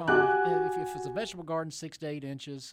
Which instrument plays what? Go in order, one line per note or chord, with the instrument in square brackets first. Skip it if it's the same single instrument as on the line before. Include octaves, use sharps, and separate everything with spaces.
[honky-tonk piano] F#4 G4 G#5 D6 F#6